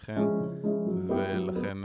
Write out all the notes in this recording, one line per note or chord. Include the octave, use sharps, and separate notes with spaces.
F3 G#3 C#4 E4
C#3
F3 G#3 C#4 E4
F#3
B3 E4 G4
F#3
B3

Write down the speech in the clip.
כן ולכן